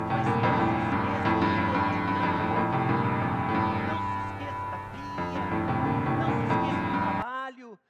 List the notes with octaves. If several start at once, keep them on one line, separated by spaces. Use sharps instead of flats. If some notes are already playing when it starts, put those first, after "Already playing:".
Already playing: F2 A2
A2 C3
G2 A#2
F2 A2
G2
F2 A2
G2
F2 A2
G2
G2
G2
F2
G2
F2
F2 A2
A#2
F2 A2
A2 C3
G2 A#2
G2
F2
A2
G2
F2
G2
F2 A2
A2 C3
C3
A#2 D3
A2 C3
G2 A#2
F2 A2
G2
G2